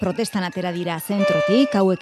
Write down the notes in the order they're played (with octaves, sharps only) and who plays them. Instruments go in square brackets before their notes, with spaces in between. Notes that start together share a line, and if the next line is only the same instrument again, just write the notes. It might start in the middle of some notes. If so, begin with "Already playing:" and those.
[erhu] D5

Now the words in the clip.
protestan atera dira zentrotik, hauek